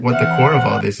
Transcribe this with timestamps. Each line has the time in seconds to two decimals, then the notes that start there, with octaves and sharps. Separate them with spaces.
0.10 E3 C4 E5 F#5 F6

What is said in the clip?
what the core of all this